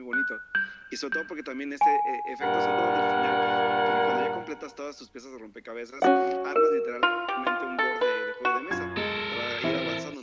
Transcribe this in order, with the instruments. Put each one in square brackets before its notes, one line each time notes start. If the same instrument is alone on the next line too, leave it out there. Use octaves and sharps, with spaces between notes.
[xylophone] F#6
G6
G6
G#5
[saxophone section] G2 A#2 A#4 F#5
[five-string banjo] C#4 F#4 F#5
[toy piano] A#4
[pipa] F4
G4
F4
A4
B4
F#4
[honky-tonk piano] F#2 F4 G#6
[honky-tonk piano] G#3 [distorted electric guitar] A4 A#4
[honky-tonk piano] E3 C4 E4